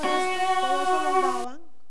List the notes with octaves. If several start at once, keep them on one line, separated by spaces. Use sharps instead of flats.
F#4